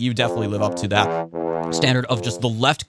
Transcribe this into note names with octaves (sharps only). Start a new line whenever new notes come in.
F2
F2
E2
E2
F2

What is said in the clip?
you definitely live up to that standard of just the left